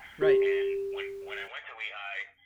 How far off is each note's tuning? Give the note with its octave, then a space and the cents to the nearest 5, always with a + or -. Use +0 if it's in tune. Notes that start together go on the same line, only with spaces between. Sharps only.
G4 +10